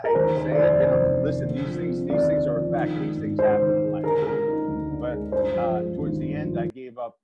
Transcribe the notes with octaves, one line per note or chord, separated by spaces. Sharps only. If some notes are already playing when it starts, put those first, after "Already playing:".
A#4
D#2 C5
D#3 C5
D5
F1 C5
F1 C5
D#2
D#3
D3
F3
C4
D#2 D5
D3
F3
D#3
G#3
G#2
G#2 C5
D#3
G#3
D3 A#4
G#3 A#4
D#4
D2
D3
G#3
G2 C5
F3
G#3
G#1
G2
F3